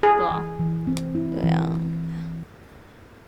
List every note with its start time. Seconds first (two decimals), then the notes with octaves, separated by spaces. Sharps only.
0.03 E4 G#4
0.31 E3
0.59 E3
0.87 C4
1.15 E4
1.43 E3